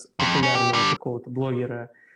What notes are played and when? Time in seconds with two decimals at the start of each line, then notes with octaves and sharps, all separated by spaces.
0.20 F2
0.43 C#4
0.55 G4
0.73 D3 G3